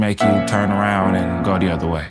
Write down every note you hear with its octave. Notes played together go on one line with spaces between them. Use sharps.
A#2 F3 A#3 C#4 E5 F#5
A#2 F3 A#3 C#4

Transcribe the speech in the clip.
make you turn around and go the other way.